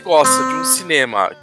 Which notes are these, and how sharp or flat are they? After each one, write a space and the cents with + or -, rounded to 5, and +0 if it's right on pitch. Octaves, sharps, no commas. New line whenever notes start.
C4 -15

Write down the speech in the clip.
gosta de um cinema